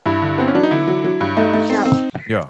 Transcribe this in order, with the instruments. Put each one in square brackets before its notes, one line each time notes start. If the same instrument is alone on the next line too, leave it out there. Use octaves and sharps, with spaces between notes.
[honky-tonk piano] G2 [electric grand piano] E4
[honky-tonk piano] D3
[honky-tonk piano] B3 [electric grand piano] C4
[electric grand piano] C#4
[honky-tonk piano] F#3 [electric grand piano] D4
[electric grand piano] D#4
[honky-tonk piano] D3 [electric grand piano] E4
[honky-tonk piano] F#3
F#3
G2
[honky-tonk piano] A3 [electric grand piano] D#4
[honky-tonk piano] A3
C4
C4